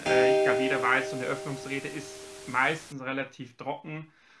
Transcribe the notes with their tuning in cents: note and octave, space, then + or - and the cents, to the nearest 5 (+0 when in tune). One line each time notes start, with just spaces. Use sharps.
D#4 +0 G4 +0 F5 -15